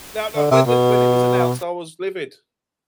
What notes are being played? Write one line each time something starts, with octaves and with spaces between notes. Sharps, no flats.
D3
C3
B2